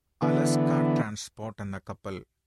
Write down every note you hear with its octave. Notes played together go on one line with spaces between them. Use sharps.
D3 E3 B3